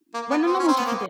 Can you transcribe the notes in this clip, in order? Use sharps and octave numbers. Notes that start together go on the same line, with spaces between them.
A#3
B3
C4
C#4
C4
B3
A#3